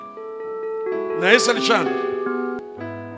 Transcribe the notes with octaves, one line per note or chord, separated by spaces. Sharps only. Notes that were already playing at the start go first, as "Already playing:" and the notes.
Already playing: D6
A4
A4
A4
F#4
A4
G4 D6
C4
G4
G4
B3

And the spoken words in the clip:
Não é isso, Alexandre?